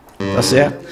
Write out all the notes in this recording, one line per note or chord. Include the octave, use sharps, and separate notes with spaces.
G2
F#2